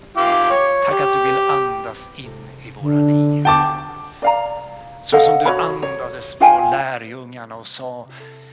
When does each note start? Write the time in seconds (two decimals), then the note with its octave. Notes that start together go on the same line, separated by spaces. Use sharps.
0.17 F4 G5 D6
0.51 C#5
0.91 G4
2.81 D3
3.45 G5 A5 D6
4.22 D5 F5 A#5
5.12 A4 D#5 F5 F#5
5.45 F#4 C#5 B5
5.82 C#5
6.40 F4 F5 G5 G#5